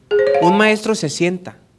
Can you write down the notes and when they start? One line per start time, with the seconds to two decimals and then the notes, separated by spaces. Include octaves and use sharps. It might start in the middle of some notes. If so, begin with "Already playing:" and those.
0.11 G#4
0.19 C5
0.27 C#5
0.35 F5
0.42 A5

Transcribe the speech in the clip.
Un maestro se sienta